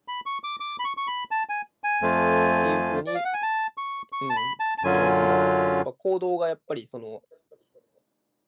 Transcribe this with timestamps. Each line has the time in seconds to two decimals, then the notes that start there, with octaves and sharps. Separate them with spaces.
0.08 B5
0.26 C#6
0.44 D6
0.60 D6
0.79 B5
0.85 C#6
0.97 C#6
1.07 B5
1.31 A5
1.49 G#5
1.84 G#5
2.01 F2 F3 A3 F4
3.07 D5
3.15 F5
3.25 F#5
3.34 G#5
3.42 A5
3.78 C#6
4.12 C#6
4.30 A5
4.36 B5
4.60 A5
4.78 A5
4.83 F#2 D3 F#3 C#4 F4 G#5